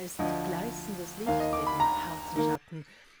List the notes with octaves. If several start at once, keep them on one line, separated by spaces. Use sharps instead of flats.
D2 D3 F3 D#5
D#2 D#3 A#3 F5
D#5
D6
B5
A#5
D#3 A#3